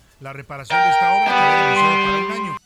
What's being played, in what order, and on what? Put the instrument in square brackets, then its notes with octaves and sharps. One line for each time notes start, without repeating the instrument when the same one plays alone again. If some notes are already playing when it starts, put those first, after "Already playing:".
[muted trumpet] A#4 [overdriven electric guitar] G5
[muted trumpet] B3 [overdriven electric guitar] G4 D5
[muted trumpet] C6